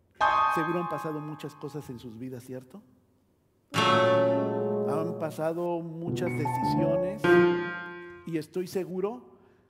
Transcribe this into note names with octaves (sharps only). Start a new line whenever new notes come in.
G#5 A5 C6 C#6 D#6 G6
A#2 F#3 A3 C#4
G#3
B2
C#7
A5
D2
C#5
F3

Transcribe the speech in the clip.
seguro han pasado muchas cosas en sus vidas, ¿cierto? Han pasado muchas decisiones y estoy seguro